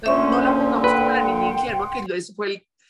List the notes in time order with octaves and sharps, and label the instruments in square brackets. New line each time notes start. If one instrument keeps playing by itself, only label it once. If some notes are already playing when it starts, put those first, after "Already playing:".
[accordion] A#2 D3 [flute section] C#4 C5 C#5 [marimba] E5 C#6
[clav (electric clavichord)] B4 [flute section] F#5 G5 C6